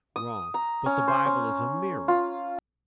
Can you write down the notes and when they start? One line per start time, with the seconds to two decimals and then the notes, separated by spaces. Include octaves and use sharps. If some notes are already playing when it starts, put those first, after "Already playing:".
0.16 D#6
0.54 A#5
0.86 C#4
1.08 C5
1.26 C#4
2.08 F4